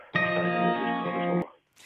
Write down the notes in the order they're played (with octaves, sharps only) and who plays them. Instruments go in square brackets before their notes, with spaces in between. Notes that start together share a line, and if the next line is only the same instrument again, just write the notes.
[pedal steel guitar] F3 D#5
A#3
C#4
F3